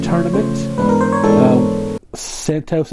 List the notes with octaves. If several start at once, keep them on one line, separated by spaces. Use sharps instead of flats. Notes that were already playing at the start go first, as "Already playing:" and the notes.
Already playing: E2 C#3 F3 A3 C#4
C#5
E2 C#3 F3 A3 C#4 C5
G#2 E3 G#3 B3 D4 B4
A#4
C5
C#5
G#2 E3 G#3 B3 D4 A4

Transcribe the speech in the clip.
Tournament. Uh, Santos